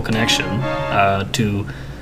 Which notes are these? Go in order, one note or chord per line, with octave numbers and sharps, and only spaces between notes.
F#3 C#4 D4 G#5 C6
D#4 C#5 D#5 F5 A5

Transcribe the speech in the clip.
connection uh, to